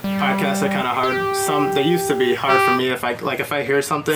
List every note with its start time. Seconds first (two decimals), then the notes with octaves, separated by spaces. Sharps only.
0.04 G3
1.03 G4
2.49 G4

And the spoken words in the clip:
podcasts are kind of hard. Some they used to be hard for me if I like if I hear something